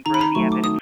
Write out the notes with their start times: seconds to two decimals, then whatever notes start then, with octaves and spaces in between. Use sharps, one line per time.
0.06 D#3 A#5
0.14 B5
0.21 A#5
0.35 F#3 A3 C#6
0.52 D6
0.63 D#3 D#6